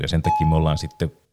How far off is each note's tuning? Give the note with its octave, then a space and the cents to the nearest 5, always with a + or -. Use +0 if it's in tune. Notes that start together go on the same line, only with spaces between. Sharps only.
G#5 +40